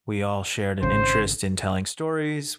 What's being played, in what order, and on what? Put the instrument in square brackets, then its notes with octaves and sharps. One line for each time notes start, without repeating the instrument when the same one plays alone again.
[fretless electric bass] G#1 C#3 [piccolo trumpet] C5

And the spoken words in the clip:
We all shared an interest in telling stories.